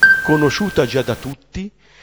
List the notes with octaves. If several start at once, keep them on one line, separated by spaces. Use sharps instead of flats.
G6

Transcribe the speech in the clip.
conosciuta già da tutti,